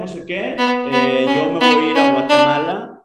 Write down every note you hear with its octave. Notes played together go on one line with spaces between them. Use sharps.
B3
B3
C#4
B3
C#4
D4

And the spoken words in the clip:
no sé qué, eh, yo me voy a ir a Guatemala